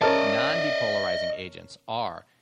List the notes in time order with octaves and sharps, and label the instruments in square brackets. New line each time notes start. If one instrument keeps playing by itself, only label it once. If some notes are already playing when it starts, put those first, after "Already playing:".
[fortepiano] C#4 A#4 A5 [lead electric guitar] D5 D#5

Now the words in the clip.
Non depolarizing agents are